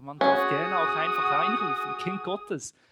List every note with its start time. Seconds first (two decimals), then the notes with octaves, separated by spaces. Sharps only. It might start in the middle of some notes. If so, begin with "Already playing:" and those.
0.21 C#4 F#4 G#4 D#6